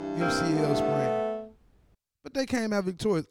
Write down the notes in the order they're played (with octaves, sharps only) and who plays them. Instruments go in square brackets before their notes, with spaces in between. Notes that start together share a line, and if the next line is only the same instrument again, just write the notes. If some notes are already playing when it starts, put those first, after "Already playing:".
Already playing: [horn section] G2 E3
A#3 C4
A3 B3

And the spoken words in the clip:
MCL sprain, but they came out victorious.